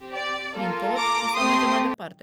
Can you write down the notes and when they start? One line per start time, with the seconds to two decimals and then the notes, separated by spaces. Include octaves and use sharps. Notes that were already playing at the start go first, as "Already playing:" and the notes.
Already playing: C4 G4
0.14 D5
0.55 A#3 F4 A4
0.95 A#5 D6
1.36 A3 C4 G4 C6 D#6